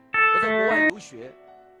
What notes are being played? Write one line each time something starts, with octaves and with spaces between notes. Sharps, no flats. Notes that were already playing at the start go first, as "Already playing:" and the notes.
A4
A3
D#4